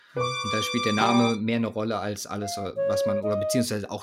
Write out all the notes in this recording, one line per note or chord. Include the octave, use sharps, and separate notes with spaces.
B4 C#6 D6
A#2 G3
F5
C#5
D#5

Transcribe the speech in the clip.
Mhm. Und da spielt der Name mehr eine Rolle als alles, was man, oder beziehungsweise auch